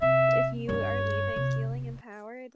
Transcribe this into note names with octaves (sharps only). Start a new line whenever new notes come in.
C3 E5
G2 C#4 C#5
C3